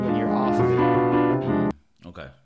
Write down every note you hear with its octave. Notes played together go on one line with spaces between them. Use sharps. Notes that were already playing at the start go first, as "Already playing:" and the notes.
Already playing: G#3
D4 F4
G#3
D4 F4
B2
B3 D4 F4
B2
B3 D4 F4
C3
F3 G#3 D4